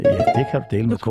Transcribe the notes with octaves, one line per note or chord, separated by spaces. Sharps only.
C#5
D#5
E5
F5
G#5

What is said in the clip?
Øh, ja, det kan du dele med tro.